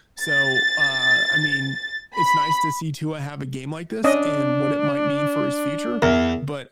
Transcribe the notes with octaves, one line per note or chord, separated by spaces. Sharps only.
A6
B5
C#4 D4 D#5
E2 A#4